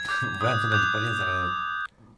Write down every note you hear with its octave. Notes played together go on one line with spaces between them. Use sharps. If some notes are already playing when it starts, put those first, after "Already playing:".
Already playing: G#6
D6 G6
D#6 F#6
D6 F#6 G6